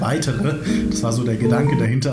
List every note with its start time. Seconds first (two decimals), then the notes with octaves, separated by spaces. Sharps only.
0.15 G6
0.66 F#3 G#3 A#3 D#4
1.42 C3 A#3 A4
1.67 F3 A#5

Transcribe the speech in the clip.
weitere. Das war so der Gedanke dahinter.